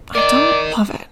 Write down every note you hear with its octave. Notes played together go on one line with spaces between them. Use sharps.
A#4 D5 D#5